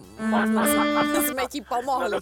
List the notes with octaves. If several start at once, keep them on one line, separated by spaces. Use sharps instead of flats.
A3
D4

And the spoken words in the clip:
možno z- sme ti No, pomohli.